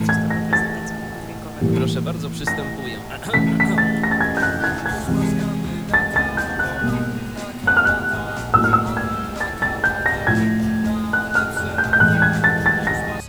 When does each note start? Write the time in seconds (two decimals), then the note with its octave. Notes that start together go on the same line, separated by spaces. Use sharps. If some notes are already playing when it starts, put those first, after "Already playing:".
Already playing: A2 E3 A3
0.09 G#6
0.30 A#6
0.53 A6
1.61 A2 E3 G3 A#3
2.47 A#6
3.34 C#3 E3 A3 B6
3.60 B6
3.78 A6
4.03 A#6
4.11 A6
4.21 G#6
4.37 G6
4.42 F#6
4.64 G#6
4.86 G#6
5.07 C3 E3 G#3
5.94 A6
6.16 A6
6.37 G6
6.59 F#6
6.80 B2 G3 A#3
7.67 F#6
7.77 F6
7.85 F#6
8.54 A2 F#3 A#3 E6
8.64 F6
8.73 E6
8.97 G#6
9.40 A6
9.62 A6
9.84 G6
10.06 A#6
10.27 A2 F3 A3 G#6
11.13 F#6
11.35 F6
11.57 F#6
11.78 G6
11.93 G6
12.00 A2 E3 G#3 F#6
12.22 G#6
12.44 A6
12.66 A6
12.87 A#6